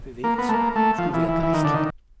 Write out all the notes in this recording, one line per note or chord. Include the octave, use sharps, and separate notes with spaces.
A#3
B3
A3
A#3
A3
F3
E3
E3
E3
D#3
D3
D#3